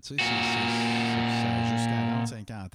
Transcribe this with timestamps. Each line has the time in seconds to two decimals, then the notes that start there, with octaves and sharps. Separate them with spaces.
0.19 A#2 F#4